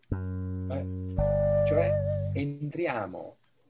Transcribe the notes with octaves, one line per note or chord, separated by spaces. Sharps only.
F#2
G1 D5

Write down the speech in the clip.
Eh? Cioè entriamo,